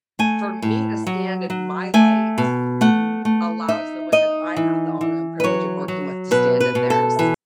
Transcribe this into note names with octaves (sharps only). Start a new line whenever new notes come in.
A3 G#5
A2
F#3
F#3
A3 G#5
B2
A3 F#5
A3
D#4 E5
D#4 D#5
E3
E3
B4
F#3 C#5
F#3
B2 B4
B4
B2
A4
E3